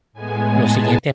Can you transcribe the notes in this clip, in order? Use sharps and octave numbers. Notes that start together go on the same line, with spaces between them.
A2 G#3 B3 G#5
A5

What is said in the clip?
Los siguientes